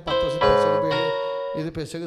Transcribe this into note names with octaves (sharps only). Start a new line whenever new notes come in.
E4 C5
G#2 B4 C#5 B5 C#6
F#4 A#4 A#5